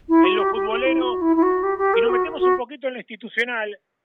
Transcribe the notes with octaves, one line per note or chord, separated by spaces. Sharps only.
E4
F#4
G4
G4
G4
E4
F#4
E4
E4
F#4
G4
G4
A#4
F#4
F#4